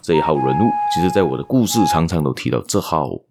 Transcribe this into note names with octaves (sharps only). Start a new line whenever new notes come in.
A#5
G#5
G#5